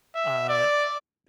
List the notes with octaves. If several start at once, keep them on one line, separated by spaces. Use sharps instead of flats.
E5
D5